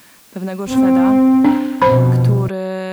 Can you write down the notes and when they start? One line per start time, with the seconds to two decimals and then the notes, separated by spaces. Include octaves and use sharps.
0.71 C4
1.44 D4
1.82 F2 B2 C5 B5